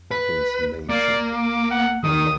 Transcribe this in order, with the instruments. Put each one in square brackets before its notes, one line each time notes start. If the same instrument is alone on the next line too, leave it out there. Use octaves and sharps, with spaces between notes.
[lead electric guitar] B4
[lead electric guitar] A#3 [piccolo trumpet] D5
[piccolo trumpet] D6
F#5
[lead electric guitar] D#3 [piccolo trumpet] D#6